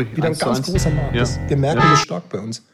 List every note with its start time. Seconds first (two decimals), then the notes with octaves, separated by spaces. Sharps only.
0.74 F1 D#2 C3
1.79 D3 D#3 E4 G#4 A5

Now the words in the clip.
ich, wieder ein ganz großer Markt. Ja. Das, wir merken Ja. das stark bei uns.